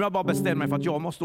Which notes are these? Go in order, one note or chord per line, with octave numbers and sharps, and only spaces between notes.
C#3 F#3 G3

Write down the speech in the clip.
jag bara bestämde mig för att jag måste